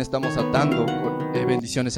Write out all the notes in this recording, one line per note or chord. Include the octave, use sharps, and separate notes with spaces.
D#3 C#5
B3 C#5
D#3 E5
F#3 F5
D#3 F#5
B3
D#3
F#3